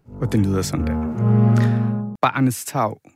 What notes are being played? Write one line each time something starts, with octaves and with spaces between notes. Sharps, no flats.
G1
D#2
A#2 C#3 F#3 G#3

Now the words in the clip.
og den lyder sådan der. Barnets tag